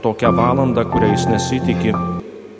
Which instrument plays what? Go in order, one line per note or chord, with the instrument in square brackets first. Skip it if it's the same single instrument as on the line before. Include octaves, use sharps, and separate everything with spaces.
[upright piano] F2 C3 F3 D6
F2 C3 F3 A5
G5
G5
F2 F3
D6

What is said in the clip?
tokią valandą, kurią jis nesitikė.